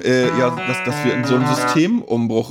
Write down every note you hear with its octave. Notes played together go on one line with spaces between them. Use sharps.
E3
F#3
D3
C#3
D3
B2